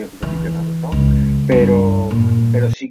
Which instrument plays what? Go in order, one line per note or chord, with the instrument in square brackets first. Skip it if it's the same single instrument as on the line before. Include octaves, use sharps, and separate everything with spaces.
[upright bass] E3
C#2
G2
A#2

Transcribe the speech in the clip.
nuestros aficionados, ¿no? Pero, pero sí